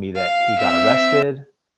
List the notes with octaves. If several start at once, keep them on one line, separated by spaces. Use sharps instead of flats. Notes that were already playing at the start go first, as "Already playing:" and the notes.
F5
C4 E5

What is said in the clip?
me that he got arrested.